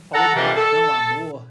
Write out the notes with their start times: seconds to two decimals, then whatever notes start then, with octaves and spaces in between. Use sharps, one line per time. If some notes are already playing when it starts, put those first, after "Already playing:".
0.14 A4 F#5 A#5
0.35 F2 C3 D#3 E3 G3 D4
0.56 A4